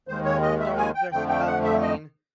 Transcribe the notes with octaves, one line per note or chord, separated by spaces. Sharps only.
D#2 D#3 G#3 C5
C#5
D#5
E5
G#5
G5
F2 D3 F3 A3 G5
G5
F#5
E5
D#5